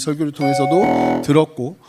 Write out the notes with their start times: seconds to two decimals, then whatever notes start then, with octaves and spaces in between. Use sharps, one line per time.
0.41 C#5 F#5
0.81 E1